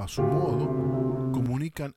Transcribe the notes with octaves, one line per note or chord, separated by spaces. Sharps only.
D2 F4 G4
D2
D2
C3
D2
C3
C3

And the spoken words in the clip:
a su modo, comunican